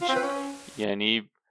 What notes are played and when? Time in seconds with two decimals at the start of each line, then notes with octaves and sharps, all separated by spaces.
0.02 F4
0.09 C4
0.16 B4
0.23 C#4